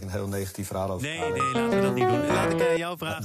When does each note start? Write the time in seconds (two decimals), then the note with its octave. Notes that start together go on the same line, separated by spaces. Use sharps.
1.22 A#4
1.40 D#6
1.55 A#3
1.72 G3
1.88 B2
2.01 F#4
2.13 D4
2.30 A1
2.43 E3
2.60 B4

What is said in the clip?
een heel negatief verhaal over Nee, nee, laten we dat niet doen. Laat ik uh, jou vragen.